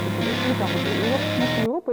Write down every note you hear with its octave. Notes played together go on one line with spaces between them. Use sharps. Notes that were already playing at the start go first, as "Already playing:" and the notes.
Already playing: G#2 F3
A#3
G#2 F3 B3
C#4
C4
G#2 F3 C#4
D4
D#4
E2 B2 D#4